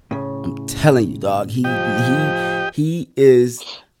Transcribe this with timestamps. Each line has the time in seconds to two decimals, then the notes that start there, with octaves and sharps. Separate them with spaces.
0.11 A2 C#3
1.64 F3 G4 D#5 G5